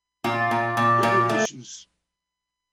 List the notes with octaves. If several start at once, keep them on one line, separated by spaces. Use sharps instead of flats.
A#2 F4
A#2
A#2
A#2
A3